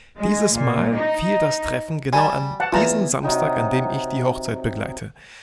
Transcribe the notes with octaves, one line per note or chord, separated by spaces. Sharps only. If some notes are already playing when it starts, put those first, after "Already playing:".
G#3
A#2
D#4
G3 G#5 A5
F#5 A5
E2 F4 A5 A#5
C3 F#3 D#4 G5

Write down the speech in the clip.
dieses Mal fiel das Treffen genau an diesen Samstag, an dem ich die Hochzeit begleite.